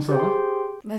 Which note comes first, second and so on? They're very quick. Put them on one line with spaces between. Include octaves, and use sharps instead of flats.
G4 C5 G#4 G5 C6